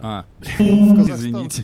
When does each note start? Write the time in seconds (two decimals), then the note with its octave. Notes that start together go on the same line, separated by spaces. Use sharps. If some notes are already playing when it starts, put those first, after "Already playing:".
0.60 G#3
0.66 G3